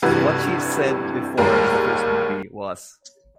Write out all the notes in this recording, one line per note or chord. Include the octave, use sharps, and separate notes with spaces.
F1 G2 C3 E3 F#4 B4
D#2 G#2 G3 A#4 F5